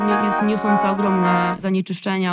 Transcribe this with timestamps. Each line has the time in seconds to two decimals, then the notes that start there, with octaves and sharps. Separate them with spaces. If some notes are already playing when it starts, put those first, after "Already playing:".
Already playing: A#3 D#4 F#4
0.10 G#5
0.31 G5
0.38 G#3 C#4 F#4 G#5
0.67 F#5
0.81 F#5
0.96 A#3 D#4 F#4
1.10 F#5
1.24 F5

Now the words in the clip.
nie, jest niosąca ogromne zanieczyszczenia,